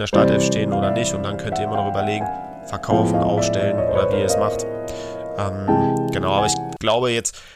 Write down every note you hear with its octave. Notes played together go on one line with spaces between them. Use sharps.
C3 E3 G3 C5 D5
F5
D5 E5
E5 F#5
F5 G5
E5 F#5
F#5 G#5
A2 F3 G#3 B3 F5 G5
D#5 F5
D5 E5
D5 E5
C#5 D#5
C5
B4 C#5
A#4 C5
D#5 F5
C3 E3 G#3 G5 A5
F#5 G#5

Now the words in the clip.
der Startelf stehen oder nicht. Und dann könnt ihr immer noch überlegen, verkaufen, ausstellen oder wie ihr es macht. Ähm, genau, aber ich glaube jetzt,